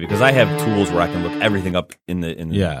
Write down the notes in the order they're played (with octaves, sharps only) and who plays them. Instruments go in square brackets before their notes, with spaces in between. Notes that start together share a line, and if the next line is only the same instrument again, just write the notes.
[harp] G#4
[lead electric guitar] D#3 [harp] A4
[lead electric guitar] D3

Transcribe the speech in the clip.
Because I have tools where I can look everything up in the in the Yeah.